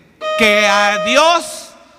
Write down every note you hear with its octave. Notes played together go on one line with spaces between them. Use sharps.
D#5